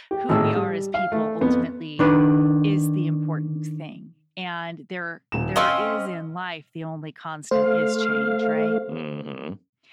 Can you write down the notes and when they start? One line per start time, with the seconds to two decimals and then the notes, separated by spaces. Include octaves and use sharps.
0.11 G4
0.29 G#1 A2 G#4 E6
0.56 G3
0.94 F5
1.12 A3
1.41 F2 B3
1.99 D#3 D4 B4
5.32 D#1 E7
5.56 C4 C#4 D#5 F5 C6
7.51 A3 C5 F5